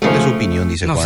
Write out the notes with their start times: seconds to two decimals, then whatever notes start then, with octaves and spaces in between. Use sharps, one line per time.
0.02 F2 C#3 F3 A3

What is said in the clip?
¿Cuál es su opinión, dice no Juan?